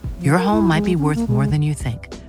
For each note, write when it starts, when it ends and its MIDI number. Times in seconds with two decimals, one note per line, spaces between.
0.18 0.35 53
0.36 0.50 70
0.51 0.73 64
0.74 0.92 56
0.98 1.11 61
1.15 1.25 58
1.28 1.49 56